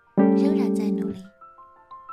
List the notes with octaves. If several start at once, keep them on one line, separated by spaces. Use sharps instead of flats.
G3 A3 C#4 G4 A4